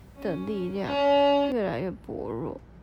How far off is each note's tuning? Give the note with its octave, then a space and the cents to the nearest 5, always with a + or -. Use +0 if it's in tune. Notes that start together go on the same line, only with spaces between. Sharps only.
C#4 +5
C#4 +35